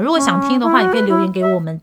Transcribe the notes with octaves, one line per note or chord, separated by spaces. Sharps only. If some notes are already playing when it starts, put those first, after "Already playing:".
C#4
E4
F#4
B4
E4
E5